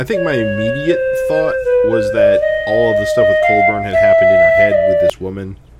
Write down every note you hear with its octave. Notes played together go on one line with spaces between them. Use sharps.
D5
C#5
C5
B4
C5
D5
D#5
D#5
F5
E5
D#5
D5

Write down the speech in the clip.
I think my immediate thought was that all of the stuff with Colburn had happened in her head with this woman